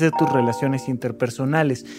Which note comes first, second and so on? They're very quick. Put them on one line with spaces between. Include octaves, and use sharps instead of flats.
A#5 G5 B4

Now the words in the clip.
de tus relaciones interpersonales.